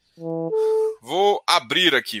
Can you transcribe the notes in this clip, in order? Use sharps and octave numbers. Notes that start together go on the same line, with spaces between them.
E3
A4